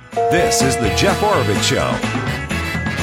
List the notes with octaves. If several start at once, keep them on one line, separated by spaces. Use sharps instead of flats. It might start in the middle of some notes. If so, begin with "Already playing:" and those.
A#4 F5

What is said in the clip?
This is the Jeff Oravits Show.